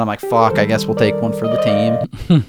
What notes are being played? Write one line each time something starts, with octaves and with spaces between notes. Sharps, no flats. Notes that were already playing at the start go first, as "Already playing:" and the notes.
G4
A4
A#4
F2 D#3 G3 A4 C5
A#4 D5
D#5
D5
C5 D#5
D5 F5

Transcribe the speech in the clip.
I'm like, fuck. I guess we'll take one for the team.